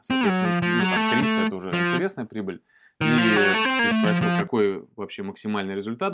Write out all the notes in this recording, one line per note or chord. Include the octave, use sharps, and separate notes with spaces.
C4
F#3
F3
F3
F#3
A3
A3
F3
D#3
F3
F#3
A3
C4
A#3
A3
F3
F3